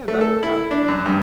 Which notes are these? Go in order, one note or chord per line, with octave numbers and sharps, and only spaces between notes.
A3
A4
E4
D4
F#2
G2